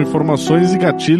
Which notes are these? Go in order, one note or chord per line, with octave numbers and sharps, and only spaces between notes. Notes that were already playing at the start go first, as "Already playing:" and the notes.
Already playing: C3 E3 G3
F#4